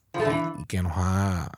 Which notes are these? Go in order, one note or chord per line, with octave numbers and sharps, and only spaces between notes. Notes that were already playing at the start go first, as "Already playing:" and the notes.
F3
A3
D3
E3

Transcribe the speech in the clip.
y, que nos ha